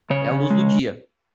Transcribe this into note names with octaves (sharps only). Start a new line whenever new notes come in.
C#3 C#5
C#3
G#3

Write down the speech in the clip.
é a luz do dia,